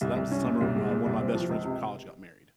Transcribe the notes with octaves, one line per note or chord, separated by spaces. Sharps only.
C2
C2
C#4
A#2
C2
G#3
A#2
C2
C4
F3
C#2
C3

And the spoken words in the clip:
So that was the summer uh, one of my best friends from college got married.